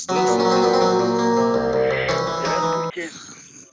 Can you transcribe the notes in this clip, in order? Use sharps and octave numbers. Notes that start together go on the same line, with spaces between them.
F#3
B3
A#2
C#4
F#3
C4
A#2 B3
C4
F#3
A#2
A#3
C3
C2
C2
C2
E3 C#4
E3
E3 D#4
E3